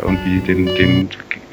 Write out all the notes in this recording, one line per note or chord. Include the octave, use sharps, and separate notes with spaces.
F#3 D4
G2
F#4
D5
B2 A3